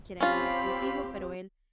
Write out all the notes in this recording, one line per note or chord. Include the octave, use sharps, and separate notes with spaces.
C4 C#4 F4 G4 F5 B5